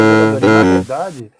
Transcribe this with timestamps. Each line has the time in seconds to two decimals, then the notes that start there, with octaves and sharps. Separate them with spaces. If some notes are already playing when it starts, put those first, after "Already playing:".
Already playing: A2
0.42 G2
0.47 A2
0.63 F#2